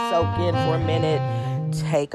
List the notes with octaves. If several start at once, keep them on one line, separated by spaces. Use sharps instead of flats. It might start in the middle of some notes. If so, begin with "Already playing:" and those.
Already playing: A#3
G2
G2
A#2 C4
D#3
C3
G2 C4
A#2
D#3
C3
A#2
C3
D#3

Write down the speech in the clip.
soak in for a minute. Take